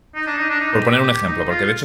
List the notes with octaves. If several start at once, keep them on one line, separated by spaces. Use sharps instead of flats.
D#4
D4
D#4
D4
D#4
D#4
G4
D#4
F4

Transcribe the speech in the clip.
por poner un ejemplo, porque de hecho